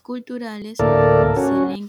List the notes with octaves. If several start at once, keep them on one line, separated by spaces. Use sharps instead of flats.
D2 A2 A#3 A4 A#4 D5
C#4 F#4